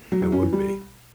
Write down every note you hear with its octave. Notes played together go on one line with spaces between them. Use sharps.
F#3
F#3
C#4
E3
G3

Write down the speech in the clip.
It would be.